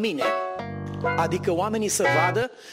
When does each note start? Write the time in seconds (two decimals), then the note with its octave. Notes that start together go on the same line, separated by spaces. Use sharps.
0.21 F#4 C#5 E5
0.59 G1 A#3
1.04 B4 F5
2.04 B2 C#4 E4 F#4 B4